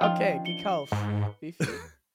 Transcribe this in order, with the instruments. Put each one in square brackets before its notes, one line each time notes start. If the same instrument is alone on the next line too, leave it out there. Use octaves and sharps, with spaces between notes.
[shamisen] D#3 F4 [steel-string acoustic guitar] F3 C#4 D4 [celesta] G5
[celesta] C#7 G7
[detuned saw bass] G#2 [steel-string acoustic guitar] B4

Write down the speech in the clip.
Okay, gekauft. Wie viel?